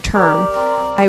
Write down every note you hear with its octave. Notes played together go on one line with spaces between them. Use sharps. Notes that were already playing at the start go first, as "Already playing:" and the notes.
G4 A#4 D5
G4
C4
C4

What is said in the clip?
term, I